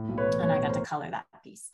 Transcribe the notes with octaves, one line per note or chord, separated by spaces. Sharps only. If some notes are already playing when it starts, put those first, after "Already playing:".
Already playing: A2
B1
B4 C#5
E3
B1 B4 C#5
A2
A#4 C5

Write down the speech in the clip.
And I got to color that piece.